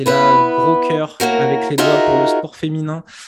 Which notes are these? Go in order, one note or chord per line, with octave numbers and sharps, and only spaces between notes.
B3 E4 B4
A2 A#3 F#4 A#4
D#4 F4 F#4 G#4 A#4 E5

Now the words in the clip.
Et là, gros cœur avec les doigts pour le sport féminin